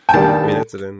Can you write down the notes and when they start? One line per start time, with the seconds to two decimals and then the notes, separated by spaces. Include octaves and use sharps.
0.09 G5
0.14 D#3 G3 A#3 D4 A5